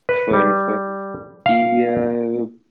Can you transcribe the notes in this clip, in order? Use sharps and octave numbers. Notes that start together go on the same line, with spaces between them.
B4
G3
F5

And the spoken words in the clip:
Foi, não foi? E eh,